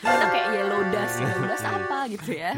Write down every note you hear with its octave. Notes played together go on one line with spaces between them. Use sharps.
F#4 G4 C5 D5 F5 A5